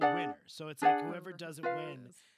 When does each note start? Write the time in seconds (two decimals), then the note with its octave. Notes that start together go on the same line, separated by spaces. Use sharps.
0.01 D4 G#4 D5 F#5
0.82 D4 G#4 D5 F#5
1.63 F4 B4 F5